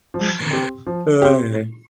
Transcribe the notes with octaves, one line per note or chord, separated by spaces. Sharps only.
F3
C4 G4
F3
C4 G4